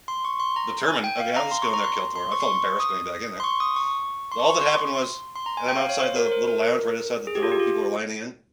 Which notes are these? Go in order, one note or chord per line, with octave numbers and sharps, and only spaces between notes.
C6
C#6
C6
A#5
G#5
G5
F5
A#5
C6
C#6
A#5
C6
C6
C#6
C6
C#6
D#6
C6
C#6
D#6
C#6
C6
C#6
C#6
C6
C6
A#5
G#5
G5
F5
C#5
C5
A#4
A#4
C5
A#4
G#4
G4
F4
G4
F4